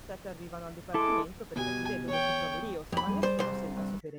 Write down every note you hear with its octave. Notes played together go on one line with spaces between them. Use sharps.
G#3 E4 A4 C6 D6
B2 G3 G#5
E2 C#5 G5
F2 B5
G3 G#4
C5 D5
C2 C5
G2 E6